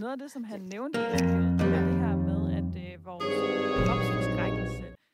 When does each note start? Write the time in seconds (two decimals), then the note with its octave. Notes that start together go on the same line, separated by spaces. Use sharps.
0.94 A#3
1.14 F2
1.59 D#2 G3
3.21 G#1 G2 G#4 C#5
3.76 A#1 F#3